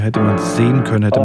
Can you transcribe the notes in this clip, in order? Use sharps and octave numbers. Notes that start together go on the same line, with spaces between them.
A1 A2 F3 A3 D4 C#5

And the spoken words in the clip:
Hätte man es sehen können, hätte Oh.